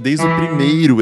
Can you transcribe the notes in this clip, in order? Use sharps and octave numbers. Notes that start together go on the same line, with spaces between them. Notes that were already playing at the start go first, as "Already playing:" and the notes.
E3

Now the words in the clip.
desde o primeiro